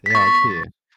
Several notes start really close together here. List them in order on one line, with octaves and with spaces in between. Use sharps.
B6 A6 C#6